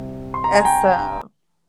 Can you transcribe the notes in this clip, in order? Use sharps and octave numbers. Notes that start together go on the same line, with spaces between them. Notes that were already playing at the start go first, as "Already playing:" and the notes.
Already playing: C2 C3 G3
C6
A#5
G#5
G5 A#5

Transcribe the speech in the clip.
essa,